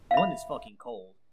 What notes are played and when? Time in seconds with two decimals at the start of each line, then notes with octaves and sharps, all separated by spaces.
0.11 F5
0.14 E5
0.17 B5